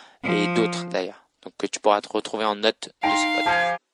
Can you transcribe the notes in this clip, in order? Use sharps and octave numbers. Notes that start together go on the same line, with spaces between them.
F3
D#4 F5 G5 A#5 C6 D7
F3 G4 G#5 A5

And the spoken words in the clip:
et d'autres d'ailleurs. Donc, que tu pourras te retrouver en note de ce podcast.